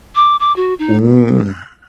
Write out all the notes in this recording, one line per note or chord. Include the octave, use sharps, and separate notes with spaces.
D6
D6
F#4
D#4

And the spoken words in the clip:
Un,